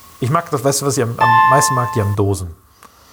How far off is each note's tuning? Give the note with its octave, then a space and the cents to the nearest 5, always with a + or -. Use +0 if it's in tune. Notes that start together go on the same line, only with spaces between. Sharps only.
A5 +0 C6 +10